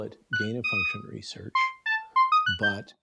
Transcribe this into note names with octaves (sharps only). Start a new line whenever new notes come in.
F#6
D#6
C6
A5
C6
D#6
F#6
G6